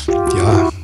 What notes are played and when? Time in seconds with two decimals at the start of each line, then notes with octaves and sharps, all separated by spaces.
0.08 F4 G4
0.27 F#4
0.40 F4
0.52 E4 F#4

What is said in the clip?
Ja.